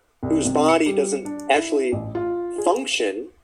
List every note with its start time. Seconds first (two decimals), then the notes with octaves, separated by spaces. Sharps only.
0.23 C2
0.45 C3
0.68 C#7
0.86 G3
1.25 D4
1.56 E4
1.92 A1
2.15 F4
2.58 G#4